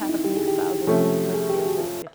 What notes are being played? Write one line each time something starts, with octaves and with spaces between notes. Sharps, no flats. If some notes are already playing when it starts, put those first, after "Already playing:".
Already playing: D3 C4 D#4
E4
G4
G#4
G4
C3 F3 A3 C#4
G#4
G4
F#4
F4